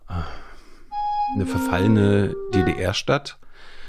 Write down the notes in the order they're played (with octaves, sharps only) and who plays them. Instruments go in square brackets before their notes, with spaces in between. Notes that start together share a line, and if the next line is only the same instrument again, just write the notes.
[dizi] G#5
[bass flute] C4
[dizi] A#4
[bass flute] G4
[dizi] F#4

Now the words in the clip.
Eine verfallene DDR-Stadt,